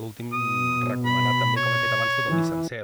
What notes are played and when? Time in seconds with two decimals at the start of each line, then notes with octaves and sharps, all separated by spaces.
0.33 B2 D#6
1.05 B5
1.57 C#5
2.30 E3